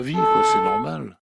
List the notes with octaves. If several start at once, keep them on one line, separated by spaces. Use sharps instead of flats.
A4